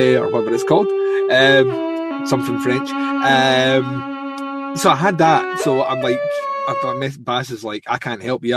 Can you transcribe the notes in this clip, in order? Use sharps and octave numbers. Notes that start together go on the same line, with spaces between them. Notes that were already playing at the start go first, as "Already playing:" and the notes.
Already playing: A4
G4
G4
E4
C#4
C#4
B3
C#4
F#4
E5
D5
C#5